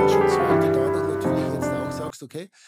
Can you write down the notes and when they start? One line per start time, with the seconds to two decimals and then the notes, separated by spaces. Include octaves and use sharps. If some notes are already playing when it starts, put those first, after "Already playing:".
Already playing: F2 D3 G3 A4 B4
0.12 G#4
0.21 G4
0.31 F#4
0.40 F4
0.50 G2 E3 G3 E4
0.87 E4
1.24 F2 C3 F3 D#4
1.62 D4